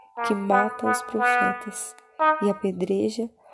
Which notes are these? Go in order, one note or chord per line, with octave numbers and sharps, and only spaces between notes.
A#3
B3
B3
B3
D#4